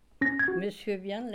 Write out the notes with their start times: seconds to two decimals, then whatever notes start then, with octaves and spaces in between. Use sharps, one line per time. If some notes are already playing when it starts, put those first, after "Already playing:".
0.21 C#4 A#6
0.39 G#6
0.48 F#4